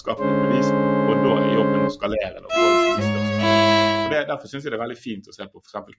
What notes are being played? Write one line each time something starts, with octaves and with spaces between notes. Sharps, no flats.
D3 G#3 C#4 C5
F4 E5
G#2 C#5
E4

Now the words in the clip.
skapt et bevis, og da er jobben å skalere det og få det til å bli størst mulig. Og det, Derfor syns jeg det er veldig fint å se på f.eks.